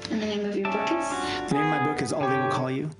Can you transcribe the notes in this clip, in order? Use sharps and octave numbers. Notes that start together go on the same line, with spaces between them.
C#4 D5 E5 A5
D4 F4 F#4
B3 G#4
D3 G4 C#5